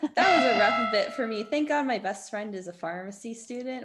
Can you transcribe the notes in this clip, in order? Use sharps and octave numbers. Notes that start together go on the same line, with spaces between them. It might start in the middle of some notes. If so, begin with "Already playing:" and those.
E5 F5